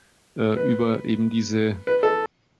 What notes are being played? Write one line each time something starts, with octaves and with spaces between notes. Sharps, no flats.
B4
B4
A4